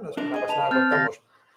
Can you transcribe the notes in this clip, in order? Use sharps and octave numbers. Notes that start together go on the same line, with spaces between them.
D4 A#4
G#4 D#5
B4 A5 F7
C4 F6 G6 A6
D#2 G4 F5 A6 A#6